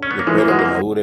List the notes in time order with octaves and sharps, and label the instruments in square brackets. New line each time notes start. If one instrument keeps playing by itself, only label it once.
[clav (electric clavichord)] C#4
B3
A#3
[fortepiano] E3 [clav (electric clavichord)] G#3
[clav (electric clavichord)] A#3
[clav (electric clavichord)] G#3 [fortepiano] F#4
[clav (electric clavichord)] A#3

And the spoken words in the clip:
y espero a que madure